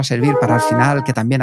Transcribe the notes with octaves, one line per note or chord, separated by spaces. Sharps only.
A4
G#4
B4
F#5
D#4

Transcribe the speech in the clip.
a servir para al final que también